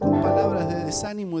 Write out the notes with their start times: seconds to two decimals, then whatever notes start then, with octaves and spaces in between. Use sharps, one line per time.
0.01 G2 D3 C4 E4 D5 G5
0.13 E5 A5
0.25 D5 G5
0.37 A4 D5
0.49 C5